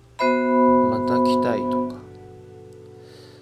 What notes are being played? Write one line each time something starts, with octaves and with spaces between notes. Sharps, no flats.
B3 F#4 C5 E5 B5